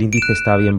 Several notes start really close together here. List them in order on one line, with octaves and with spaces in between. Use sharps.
D7 E7 F#6